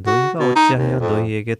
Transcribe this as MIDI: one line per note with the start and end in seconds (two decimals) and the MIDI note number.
0.07 0.31 66
0.39 0.54 47
0.56 0.70 63
0.76 0.98 39
1.00 1.24 41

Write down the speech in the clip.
너희가 어찌하여 너희에게